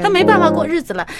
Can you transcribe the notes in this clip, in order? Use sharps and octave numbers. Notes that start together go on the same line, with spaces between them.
G#2 F3 G#3 C#4 D#4